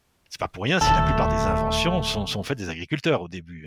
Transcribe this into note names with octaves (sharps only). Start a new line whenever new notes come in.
D#1 D2 A3 A4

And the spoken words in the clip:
C'est pas pour rien si la plupart des inventions sont, faites des agriculteurs au début.